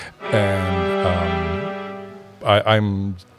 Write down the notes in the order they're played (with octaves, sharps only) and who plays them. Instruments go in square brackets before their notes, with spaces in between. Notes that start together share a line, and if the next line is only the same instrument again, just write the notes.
[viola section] G3 G4 G#4 E5